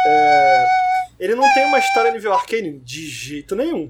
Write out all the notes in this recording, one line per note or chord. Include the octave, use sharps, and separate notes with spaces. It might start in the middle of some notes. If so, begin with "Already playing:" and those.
Already playing: F#5
G#5
G5
B5